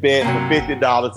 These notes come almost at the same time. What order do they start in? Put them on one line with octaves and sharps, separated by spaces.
A#3 C3 F#3